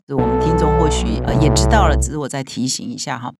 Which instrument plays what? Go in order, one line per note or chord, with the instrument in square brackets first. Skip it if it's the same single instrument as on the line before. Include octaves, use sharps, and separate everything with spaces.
[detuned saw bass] B1 [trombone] A4
[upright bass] C2 [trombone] A2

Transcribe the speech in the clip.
我们听众或许呃也知道了，只是我再提醒一下哈。